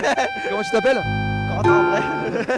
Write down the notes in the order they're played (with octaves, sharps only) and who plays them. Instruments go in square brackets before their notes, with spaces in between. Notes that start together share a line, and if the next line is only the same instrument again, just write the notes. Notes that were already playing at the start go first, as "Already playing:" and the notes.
[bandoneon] G5
[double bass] G#1
[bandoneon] D2 G5 [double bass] D3 [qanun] F4 G#4 [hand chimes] A5 F6